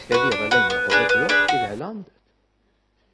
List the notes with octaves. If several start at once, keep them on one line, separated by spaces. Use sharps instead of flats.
F#4 B4
D4
F#4 B4
B3
D4 G#4 B4
B3
D4 G#4 B4
F#4